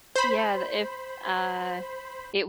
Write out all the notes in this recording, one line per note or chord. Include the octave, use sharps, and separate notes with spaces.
C5 B5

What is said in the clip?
Yeah, if uh, it